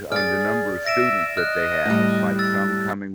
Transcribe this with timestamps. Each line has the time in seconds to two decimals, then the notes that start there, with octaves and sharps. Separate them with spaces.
0.12 G#4 D5 F6 A6
0.87 E5 A#6 D7 E7
1.37 D#5 F6 F#6
1.85 A2 G3
2.39 E6 A6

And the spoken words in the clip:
uh, the number of students that they have, like some coming